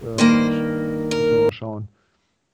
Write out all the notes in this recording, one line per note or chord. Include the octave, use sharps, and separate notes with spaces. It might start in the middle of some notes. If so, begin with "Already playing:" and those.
G2 D#3 A#3 C5
A#4